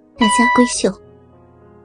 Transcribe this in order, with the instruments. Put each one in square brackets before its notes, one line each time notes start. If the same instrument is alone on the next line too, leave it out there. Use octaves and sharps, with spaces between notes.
[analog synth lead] B5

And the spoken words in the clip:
大家闺秀。